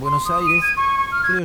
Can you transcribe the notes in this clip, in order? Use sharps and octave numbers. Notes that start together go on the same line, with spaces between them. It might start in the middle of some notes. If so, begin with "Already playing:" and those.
C6
D#6
D#7
G#6
C#6
C#6
F6
G#6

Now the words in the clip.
Buenos Aires, creo